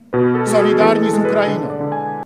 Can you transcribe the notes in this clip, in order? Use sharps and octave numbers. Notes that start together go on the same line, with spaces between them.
B2 B4
A4
G#3
G#4
E3 A4
A4
G#3
B4
D3
D5
D3
G#5